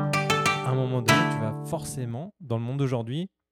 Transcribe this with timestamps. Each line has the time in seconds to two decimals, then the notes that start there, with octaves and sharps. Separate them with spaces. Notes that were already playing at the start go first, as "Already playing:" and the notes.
Already playing: D3 G3
0.13 G4
0.30 A4
0.46 G4
1.08 D3 A3 E4